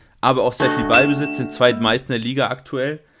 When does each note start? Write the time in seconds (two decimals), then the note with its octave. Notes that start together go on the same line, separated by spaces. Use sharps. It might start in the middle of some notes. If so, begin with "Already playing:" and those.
0.60 A3 D4 F#4 D#5
0.94 E7
1.70 A#3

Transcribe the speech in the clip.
aber auch sehr viel Ballbesitz, den zweitmeisten der Liga aktuell.